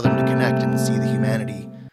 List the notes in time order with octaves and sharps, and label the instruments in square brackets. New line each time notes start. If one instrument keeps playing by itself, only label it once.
[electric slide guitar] C3 G3 A3 A#3